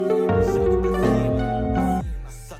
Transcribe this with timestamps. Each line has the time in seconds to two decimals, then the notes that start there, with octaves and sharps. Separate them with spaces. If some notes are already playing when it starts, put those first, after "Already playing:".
Already playing: F#3 C4 F#4 G4 D#5
0.10 A4
0.29 G2 F#3 A#3 A#4
0.47 G4
0.66 F#4
0.84 F#4
0.94 D5
1.03 A#2 A3 C4 D#5
1.39 F#5
1.75 F#3 C4 F#5